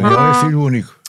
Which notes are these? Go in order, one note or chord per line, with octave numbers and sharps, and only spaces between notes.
G#3
G4
B3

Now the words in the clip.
Daniel a... é filho único.